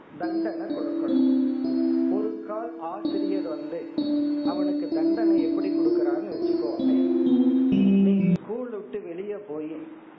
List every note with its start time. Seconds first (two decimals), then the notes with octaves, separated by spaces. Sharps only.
0.23 E4
0.70 D4
1.08 C4
1.16 D4
1.64 E4
3.05 D4
3.98 D4
4.45 D4
4.92 E4
5.15 E4
5.38 D4
5.62 E4
5.85 F4
6.32 E4
6.42 F4
6.53 E4
6.79 C4
7.26 B3
7.72 G3
8.20 F3